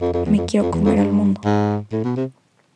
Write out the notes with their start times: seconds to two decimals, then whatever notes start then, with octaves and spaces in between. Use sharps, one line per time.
0.01 F2
0.14 F2
0.26 E2
0.37 F2
0.62 F2
0.73 E2
0.85 F2
0.97 G2
1.45 G#2
1.92 A2
2.04 B2
2.16 C3